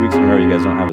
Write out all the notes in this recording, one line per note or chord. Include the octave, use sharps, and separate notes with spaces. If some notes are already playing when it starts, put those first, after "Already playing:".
Already playing: F#2
F2 G#4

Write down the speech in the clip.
weeks in a row you guys don't have a